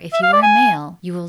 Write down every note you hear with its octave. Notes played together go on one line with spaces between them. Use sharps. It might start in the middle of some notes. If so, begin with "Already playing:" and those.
E5
F5
D5
G#5